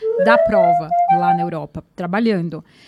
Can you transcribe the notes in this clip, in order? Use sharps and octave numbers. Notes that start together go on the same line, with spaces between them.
A4
A#4
C#5
D5
E5
E5
F5
F5
G5
G5